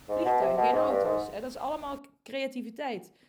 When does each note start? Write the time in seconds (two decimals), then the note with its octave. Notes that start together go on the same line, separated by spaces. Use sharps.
0.09 G#2
0.25 B2
0.41 C3
0.57 B2
0.73 G#2
0.90 G2
1.05 G#2